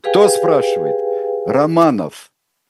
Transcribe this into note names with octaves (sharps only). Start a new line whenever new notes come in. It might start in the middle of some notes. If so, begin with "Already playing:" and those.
G4 G#4 B4 F5 G5 G#5